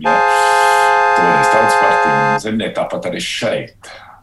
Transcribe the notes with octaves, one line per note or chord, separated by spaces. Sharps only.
G#4 C5 F5 G#5 A5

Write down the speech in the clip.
Ja? Toreiz tautas partija un zemnieki tāpat arī šeit.